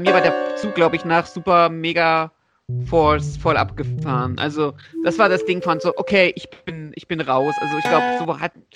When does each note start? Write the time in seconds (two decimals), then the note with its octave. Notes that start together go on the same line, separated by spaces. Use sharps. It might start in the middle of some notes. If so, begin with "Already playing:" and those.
0.06 D4 F#4 C5 C#5
2.69 B2
2.85 A1
3.04 E2
3.19 D3
3.32 G#1
3.44 C3
3.57 G2
3.70 E1
3.83 B2
3.97 D#3
4.11 D3
4.24 G2
4.94 E4
5.25 A4
5.60 C5
7.41 G#5
7.85 B3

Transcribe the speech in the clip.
mir war der Zug, glaube ich, nach Super Mega Force voll abgefahren. Also, das war das Ding von so, okay, ich bin, ich bin raus. Also, ich glaube, so hat,